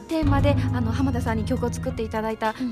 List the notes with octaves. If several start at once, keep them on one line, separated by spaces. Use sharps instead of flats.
G#1 E2